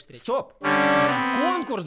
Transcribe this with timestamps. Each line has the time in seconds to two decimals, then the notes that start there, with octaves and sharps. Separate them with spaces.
0.63 D3 G3 C#4
1.07 B3 C4